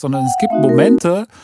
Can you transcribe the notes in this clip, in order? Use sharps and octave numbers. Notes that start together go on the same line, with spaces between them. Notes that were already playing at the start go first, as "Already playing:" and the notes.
G5
F#5
F5
A3 C4 D#4 F#4 E5
A#4